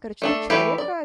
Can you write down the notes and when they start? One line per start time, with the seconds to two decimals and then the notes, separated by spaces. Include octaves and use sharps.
0.22 A3 D4 A4
0.50 E3 A3 E4 G4 B4
0.78 D5